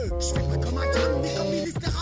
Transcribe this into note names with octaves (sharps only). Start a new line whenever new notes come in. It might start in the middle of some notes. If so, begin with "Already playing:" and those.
F3
C#3
F2
F2
C#5
E3 A#4 C5
C#3
G3